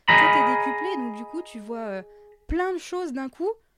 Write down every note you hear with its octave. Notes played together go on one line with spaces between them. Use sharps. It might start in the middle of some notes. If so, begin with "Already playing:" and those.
G#4 D#5 A#5 B5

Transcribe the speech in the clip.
tout est décuplé. Donc du coup, tu vois euh, plein de choses d'un coup